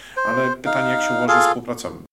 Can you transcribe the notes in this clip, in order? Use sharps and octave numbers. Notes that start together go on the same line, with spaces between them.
C5
D#4 F5
F4 G#4 A4 F5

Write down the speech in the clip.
ale pytanie, jak się ułoży współpraca